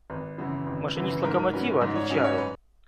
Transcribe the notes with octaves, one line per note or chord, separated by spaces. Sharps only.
G#1 B4
F#2 C#3 E3 B3
G#1
F#2 C#3 E3 B3
G#2 A#4
F#3 C#4 B4
G#2 D#5
C#5
F#3 C#4 D#5
C#5
B4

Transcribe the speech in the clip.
Машинист локомотива отвечает.